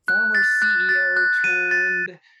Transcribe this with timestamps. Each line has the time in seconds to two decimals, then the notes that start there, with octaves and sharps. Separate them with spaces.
0.08 F#6
0.35 A6
0.62 F#6
0.89 A6
1.16 F#6
1.44 D#7
1.71 A6